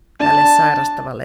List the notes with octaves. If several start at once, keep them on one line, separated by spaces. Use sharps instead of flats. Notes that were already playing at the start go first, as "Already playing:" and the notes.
D4 A5